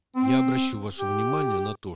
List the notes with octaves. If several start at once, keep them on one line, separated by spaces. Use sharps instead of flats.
C4
G4